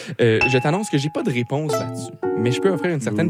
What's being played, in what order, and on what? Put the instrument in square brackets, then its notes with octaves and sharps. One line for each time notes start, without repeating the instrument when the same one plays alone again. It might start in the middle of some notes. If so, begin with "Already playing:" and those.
[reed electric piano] G#5 [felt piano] E7
[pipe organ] A#2 C4 [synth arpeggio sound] A4 E5
[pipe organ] C#4 D4 A#4 [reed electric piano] F#4